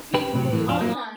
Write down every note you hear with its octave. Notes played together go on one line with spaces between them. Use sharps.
G4 B4
A2 C3 F#3
A2 E3
F2 D4 F4
F#3 A#3